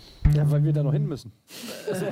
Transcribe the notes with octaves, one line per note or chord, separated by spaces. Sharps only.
D3